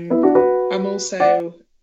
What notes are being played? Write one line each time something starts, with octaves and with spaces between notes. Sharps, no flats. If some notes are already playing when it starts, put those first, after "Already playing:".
B3 E4
D4 F#4
F#4 B4
D5 F#5